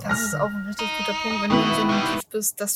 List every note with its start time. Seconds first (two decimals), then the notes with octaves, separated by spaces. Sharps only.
0.09 F6 A#6
0.79 D#4
1.30 D#6
1.50 B2 D#3 B3 E4 F#4
1.89 B2 G3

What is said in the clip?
Das ist auch ein richtig guter Punkt, wenn du in so einem Tief bist, dass